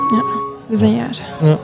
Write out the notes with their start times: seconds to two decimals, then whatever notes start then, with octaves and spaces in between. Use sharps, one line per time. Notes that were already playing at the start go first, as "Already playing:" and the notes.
Already playing: C#4 C#6
0.12 G#4
0.33 C#4